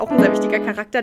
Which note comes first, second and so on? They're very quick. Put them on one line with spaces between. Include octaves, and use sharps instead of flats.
E4 D4 B3 G#3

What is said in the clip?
auch ein sehr wichtiger Charakter.